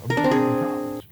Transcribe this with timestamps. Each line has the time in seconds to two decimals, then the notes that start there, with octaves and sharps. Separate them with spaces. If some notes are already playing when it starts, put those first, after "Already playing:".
0.10 A#4
0.17 D4
0.24 C4
0.31 G#4